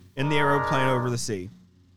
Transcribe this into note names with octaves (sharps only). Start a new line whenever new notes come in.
G#3 D4 A#4 A#5